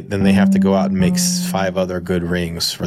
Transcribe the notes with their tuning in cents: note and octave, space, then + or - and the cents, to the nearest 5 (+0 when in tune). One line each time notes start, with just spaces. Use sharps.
G3 -20
F3 +40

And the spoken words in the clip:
then they have to go out and make five other good rings for